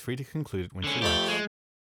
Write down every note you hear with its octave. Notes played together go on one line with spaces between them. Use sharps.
D3 C#4
F2 A3 G4 B5
G#3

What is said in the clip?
free to conclude it when she likes.